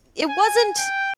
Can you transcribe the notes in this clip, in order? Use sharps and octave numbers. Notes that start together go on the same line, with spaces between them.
G#5
G5